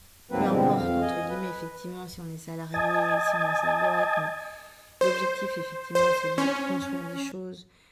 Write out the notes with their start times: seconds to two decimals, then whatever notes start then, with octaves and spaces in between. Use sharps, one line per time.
0.31 D2 G#2 F#3 A#3 C4 B4
0.46 B2 D3 F3 G3 G#3 C4
0.75 F2 F5
1.02 D#5 G#5
1.30 B4
2.74 D#5 G#5 A5
5.01 C5
5.95 C5
6.38 C#4